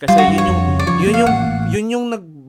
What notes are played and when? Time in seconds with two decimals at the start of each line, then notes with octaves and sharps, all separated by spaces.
0.08 G3 F4
0.18 F#4
0.28 G2
0.38 C#5
0.48 F2
0.68 C#3
0.79 D5
0.87 F3 C#5
1.07 A#3
1.14 F5
1.26 A1 F#5
1.46 A2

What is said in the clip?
Kasi yun yung, yun yung, yun yung nag,